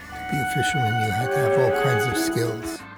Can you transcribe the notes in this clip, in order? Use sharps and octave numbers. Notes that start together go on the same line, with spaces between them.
F#5
G4 C#5
G#4 F#5
E4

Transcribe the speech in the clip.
To be a fisherman, you had to have all kinds of skills.